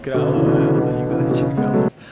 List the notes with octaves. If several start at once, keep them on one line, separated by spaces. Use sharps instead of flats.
B2 D3
C#3
C#3 E3
B2 D3
C#3
C#3
B2 D3
C#3 E3
C#3
B2
C#3
G#3 B3
F#3 A3